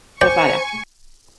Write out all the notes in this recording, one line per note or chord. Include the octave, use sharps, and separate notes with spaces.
C5 D5 G5 G#5 C#6 G6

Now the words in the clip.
dessverre.